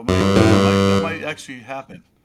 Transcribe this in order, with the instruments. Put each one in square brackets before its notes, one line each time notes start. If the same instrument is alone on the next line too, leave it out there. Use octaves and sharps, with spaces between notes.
[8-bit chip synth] F#2
G2
F#2 A2
G2